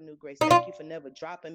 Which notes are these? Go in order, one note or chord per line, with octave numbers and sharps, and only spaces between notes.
D#4
F4